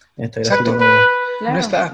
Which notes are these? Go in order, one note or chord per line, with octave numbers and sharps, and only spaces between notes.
B4
B4